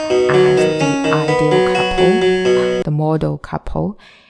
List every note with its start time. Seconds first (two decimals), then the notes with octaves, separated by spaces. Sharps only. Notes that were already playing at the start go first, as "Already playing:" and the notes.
Already playing: D#4
0.10 B2
0.34 F#3
0.58 D#3
0.81 C#4
1.04 D#3
1.28 B3
1.52 F#3
1.75 F#4
1.98 F#3
2.22 F#3
2.45 B2